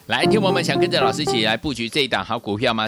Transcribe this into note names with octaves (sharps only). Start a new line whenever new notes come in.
C3 F3 A3 D4 F4
G4
F4
G4
G4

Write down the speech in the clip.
来，听友们想跟着老师一起来布局这一档好股票吗？